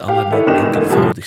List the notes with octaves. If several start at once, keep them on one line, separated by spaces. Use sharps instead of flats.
G4 F5
D#4 E4 A4 B4 C#5 E5
G1 D#3 D4 G4 D#5 E7
B2 E3 G#3 E4
A1 D3 A#3 D#5
F#2 C3 F3 G3